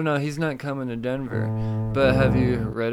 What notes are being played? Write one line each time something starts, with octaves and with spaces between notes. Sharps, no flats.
A2
C2 A2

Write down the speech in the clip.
no, he's not coming to Denver. But have you read